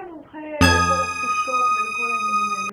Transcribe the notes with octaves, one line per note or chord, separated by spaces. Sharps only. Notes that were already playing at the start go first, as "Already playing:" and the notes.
F2 A5 D#6 G#6